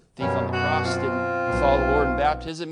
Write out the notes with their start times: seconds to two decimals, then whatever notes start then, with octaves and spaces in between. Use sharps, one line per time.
0.20 F#2 B2 G3 A#3 C#4
0.52 F#4
0.84 C4 F4
1.47 B1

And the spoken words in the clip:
thief on the cross didn't follow the Lord in baptism.